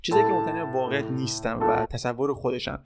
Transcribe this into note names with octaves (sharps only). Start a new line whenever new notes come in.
A2 A4 A5
A2
A#2 A4 A5